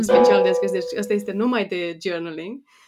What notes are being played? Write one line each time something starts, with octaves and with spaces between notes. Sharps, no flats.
B4 C5 D5 E5 F#5 G#5